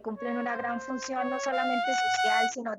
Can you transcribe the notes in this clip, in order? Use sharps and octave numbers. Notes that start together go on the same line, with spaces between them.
C#5
C5
C#5
F5
F#5
F#5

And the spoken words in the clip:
cumplen una gran función no solamente social, sino